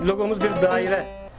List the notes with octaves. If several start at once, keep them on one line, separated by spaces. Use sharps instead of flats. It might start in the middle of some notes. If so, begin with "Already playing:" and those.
Already playing: C4 C5
C3 F3 G#3 C4 E4 E5
E5
C#4 C#5
A#3 A#4
G3 G4